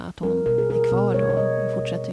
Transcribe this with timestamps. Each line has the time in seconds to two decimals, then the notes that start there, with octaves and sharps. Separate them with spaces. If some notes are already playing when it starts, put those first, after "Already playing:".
0.23 G3 A#4
0.46 B2 A#4
0.58 G#4
0.69 A#3 A#4
0.91 B2
1.14 G3 C#5
1.29 C#5
1.36 B2 D#5
1.58 A#3
1.81 B2